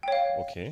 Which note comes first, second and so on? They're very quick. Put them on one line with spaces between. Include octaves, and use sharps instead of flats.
G5 C#5 F5